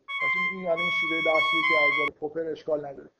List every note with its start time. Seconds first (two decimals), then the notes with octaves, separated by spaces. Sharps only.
0.09 C#6
0.20 C6
0.34 C6
0.77 C#6
1.05 C#6
1.34 C#6
1.63 C6
1.91 C#6